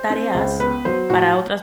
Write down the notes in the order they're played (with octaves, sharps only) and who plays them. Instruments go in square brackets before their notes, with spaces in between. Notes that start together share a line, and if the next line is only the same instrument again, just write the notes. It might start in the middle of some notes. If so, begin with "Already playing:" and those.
Already playing: [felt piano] C5
[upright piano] C4
C#2
[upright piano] B3 [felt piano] B4
[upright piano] F#3 [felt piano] C5
[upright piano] A2 [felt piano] F#4